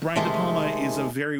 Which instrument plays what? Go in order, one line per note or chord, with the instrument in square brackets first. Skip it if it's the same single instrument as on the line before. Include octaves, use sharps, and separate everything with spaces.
[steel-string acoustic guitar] C3 D#3 G#3 A3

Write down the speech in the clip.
Brian De Palma is a very